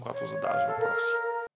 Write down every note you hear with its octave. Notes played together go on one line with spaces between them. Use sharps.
C#5
F5
A4
A#4